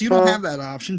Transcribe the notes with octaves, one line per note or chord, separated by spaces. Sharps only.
F#3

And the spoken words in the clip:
you don't have that option.